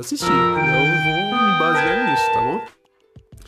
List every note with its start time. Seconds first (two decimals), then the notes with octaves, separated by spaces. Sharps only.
0.22 F2 F3 A#4 E6
0.56 D#3 G5 D7
1.32 B3 D#6
1.74 A#4 B4 A5 G#6